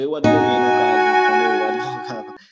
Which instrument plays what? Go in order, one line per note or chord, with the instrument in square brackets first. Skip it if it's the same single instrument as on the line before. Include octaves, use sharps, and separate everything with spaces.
[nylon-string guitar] D#4 [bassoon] F#4 [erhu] G#5